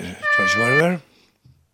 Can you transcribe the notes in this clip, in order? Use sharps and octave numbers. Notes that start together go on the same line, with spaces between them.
D5